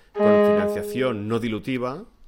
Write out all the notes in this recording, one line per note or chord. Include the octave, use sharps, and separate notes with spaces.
G#3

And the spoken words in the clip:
con financiación no dilutiva,